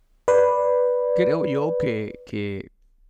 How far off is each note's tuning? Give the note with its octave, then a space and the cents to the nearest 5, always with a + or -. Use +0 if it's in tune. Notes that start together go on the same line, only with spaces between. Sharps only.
B4 +0 D5 +0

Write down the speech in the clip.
Creo yo que, que